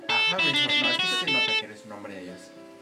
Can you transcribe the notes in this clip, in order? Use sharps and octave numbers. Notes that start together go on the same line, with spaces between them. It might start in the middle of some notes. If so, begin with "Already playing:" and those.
A4
E4
D4
D4
E4
F#4
A4
A4